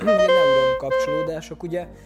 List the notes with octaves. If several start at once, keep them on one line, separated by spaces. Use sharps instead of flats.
D#5
D#5
C5
C5
C5